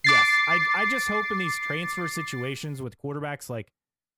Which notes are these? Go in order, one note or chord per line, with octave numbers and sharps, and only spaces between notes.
D6 A6 C7